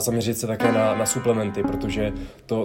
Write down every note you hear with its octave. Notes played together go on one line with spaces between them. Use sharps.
B3 C4
D1 C#4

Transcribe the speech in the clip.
zaměřit se také na, na suplementy, protože to,